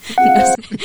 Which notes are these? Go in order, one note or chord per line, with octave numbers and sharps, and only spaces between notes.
C4 F4 G#4 F#5
F5
C5